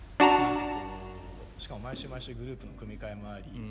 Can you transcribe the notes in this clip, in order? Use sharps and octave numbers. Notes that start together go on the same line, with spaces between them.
D4 F#4 A5 A#5